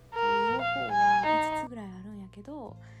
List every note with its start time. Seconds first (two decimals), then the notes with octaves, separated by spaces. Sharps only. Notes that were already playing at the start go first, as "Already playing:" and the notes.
0.14 A#4
0.61 F5
0.91 G#5
1.26 D#4